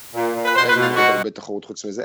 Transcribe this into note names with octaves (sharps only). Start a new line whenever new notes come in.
A#2
A#2
B4
B2 C5
B4
B2
F4
B2 F#4